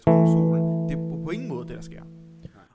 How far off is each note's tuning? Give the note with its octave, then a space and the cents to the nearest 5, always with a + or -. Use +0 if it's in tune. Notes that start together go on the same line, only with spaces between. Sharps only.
E3 +0 A3 +0